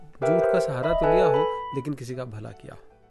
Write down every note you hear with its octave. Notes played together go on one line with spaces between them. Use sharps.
G4 A#4 B4 E5 G5
C5
D#5 E5 B5
A4 B4 G#5 A5
B5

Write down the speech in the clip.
झूठ का सहारा तो लिया हो लेकिन किसी का भला किया हो?